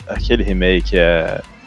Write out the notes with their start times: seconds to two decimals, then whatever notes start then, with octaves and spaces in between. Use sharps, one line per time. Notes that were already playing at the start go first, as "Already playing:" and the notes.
0.16 G1 D#2